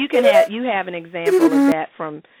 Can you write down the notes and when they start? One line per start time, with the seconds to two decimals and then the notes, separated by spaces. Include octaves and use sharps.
0.13 B4
0.23 C#5
0.33 E5
1.26 G#4
1.30 F#4
1.40 E4
1.50 C#4